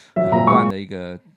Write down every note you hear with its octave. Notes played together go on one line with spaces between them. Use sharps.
F#3 E5
A#2 A#5
G#3 C#6